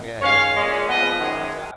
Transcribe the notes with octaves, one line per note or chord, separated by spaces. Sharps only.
D#3 G#3 C#4 C#5 F5
A#2 G#3 C#4
A#2 F3 G#3 B3 B4 D#5
F#2 D#3 G#3